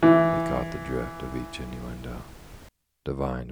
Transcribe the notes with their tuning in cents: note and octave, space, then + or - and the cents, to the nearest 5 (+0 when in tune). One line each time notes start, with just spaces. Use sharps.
E3 +5